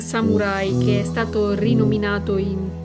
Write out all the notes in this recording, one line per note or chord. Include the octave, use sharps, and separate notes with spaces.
G2
B2
C3